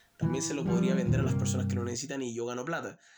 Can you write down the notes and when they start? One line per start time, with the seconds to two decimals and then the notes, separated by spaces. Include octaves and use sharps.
0.22 E3
0.65 F3 G3
1.06 G#1 D#2 A#2 F3
1.22 G2 C3 A#3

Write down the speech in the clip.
también se lo podría vender a las personas que lo necesitan y yo gano plata.